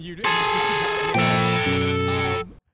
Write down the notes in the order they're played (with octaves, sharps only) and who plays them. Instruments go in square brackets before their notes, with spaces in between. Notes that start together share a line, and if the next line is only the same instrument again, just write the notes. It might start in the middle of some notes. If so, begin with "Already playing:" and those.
[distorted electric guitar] G#4 A4 [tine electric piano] A5 C6
[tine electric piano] A#2 F3 [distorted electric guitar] A4 G5
[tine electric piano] F#2 B2